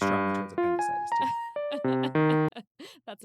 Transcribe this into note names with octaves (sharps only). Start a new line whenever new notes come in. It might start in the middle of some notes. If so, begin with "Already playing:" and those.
G2
F4
G#5
A#5
D5
C3
D#3